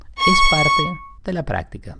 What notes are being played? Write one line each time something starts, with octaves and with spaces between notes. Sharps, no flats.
C#6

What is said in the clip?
es parte de la práctica.